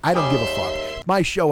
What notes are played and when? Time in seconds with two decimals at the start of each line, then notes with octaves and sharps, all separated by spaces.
0.14 D#2 G3 G#4 E5 G5 C6